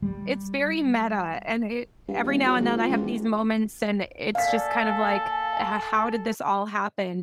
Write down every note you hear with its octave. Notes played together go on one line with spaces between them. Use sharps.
G3
G2
E1
F#3
G#1
F3
C#2
E1
A#3 A4 D5 F5 G#5 B6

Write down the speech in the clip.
it's very meta, and it, every now and then I have these moments, and it's just kind of like, how did this all happen?